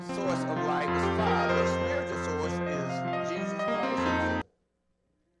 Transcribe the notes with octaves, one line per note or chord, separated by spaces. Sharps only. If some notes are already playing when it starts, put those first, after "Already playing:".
Already playing: F3
C4
C3
D#4
F3 F4
F4
F2
G4
F3
A#4
D#5
F2 C5
F3
F2
F3 C5
C5
D#5
C3
F5
F3 F5
D#5
G3 D#5
D#5
A#3
C4
F2
D#4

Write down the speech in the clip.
source of light is fire, but spiritual source is Jesus Christ himself.